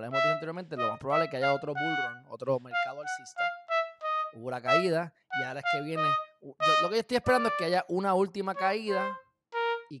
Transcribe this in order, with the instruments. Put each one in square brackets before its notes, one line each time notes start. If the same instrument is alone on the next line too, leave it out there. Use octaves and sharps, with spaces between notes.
[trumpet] E5
D#5
E5
F5
F#5
F5
F#5
F5
E5
D#5
E5
F#5
F5
D#5
D#5
D5
C#5
C5
A#4